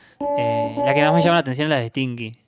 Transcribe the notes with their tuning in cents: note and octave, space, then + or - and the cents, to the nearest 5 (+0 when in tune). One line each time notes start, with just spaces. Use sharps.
D4 -35
D4 -45